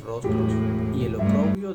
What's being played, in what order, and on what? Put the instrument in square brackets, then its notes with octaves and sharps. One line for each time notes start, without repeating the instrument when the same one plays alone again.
[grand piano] E1 G4 [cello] A2
[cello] G2 A3 [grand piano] E5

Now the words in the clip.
rostros y el oprobio